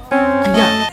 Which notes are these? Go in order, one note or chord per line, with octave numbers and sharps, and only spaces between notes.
C4 C#4
A3 D#5 A5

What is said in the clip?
哎呀，